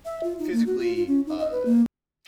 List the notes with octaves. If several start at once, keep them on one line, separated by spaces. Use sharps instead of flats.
E5
F4
D#4
A#3
F#4
F4
F4
C#4
D#4
D#5
B4
A#3